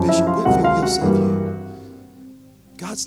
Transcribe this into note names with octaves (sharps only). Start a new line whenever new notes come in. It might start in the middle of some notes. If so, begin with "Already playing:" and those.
Already playing: F#2 C#3 F3
E4 E5
F4 F5
C#2 C3 D#3 F#3 F#4 F#5
F4 F5
F#4 F#5
G2 E3 G3 A#3